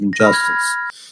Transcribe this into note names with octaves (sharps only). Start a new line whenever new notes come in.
A#6
F6
B5
G#6